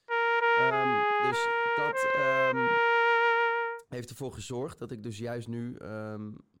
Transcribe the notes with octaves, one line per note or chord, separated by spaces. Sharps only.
A#4
A#4
G#4
A#4
C5
A#4